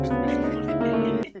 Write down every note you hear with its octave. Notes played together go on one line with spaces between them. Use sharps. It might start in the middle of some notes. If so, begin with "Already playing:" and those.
Already playing: D2 C#3 C4 C#4
B3
D4
D#4
E4
A#3
A3